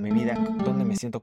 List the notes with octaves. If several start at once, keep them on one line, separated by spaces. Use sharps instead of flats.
A3
A3
G3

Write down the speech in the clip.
mi vida, dónde me siento